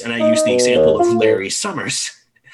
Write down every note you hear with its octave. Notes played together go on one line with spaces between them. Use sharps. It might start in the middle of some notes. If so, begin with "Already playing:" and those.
D#4
D#4
B2
D#2
F4
A2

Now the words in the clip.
And I use the example of Larry Summers.